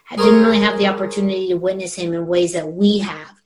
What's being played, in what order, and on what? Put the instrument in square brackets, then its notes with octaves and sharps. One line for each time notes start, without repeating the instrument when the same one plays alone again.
[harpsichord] G#4 A#4 C5 C#5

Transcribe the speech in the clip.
didn't really have the opportunity to witness him in ways that we have.